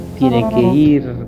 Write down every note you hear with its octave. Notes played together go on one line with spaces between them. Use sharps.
C4
A#3
A3
A3
F#3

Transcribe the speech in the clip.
tiene que ir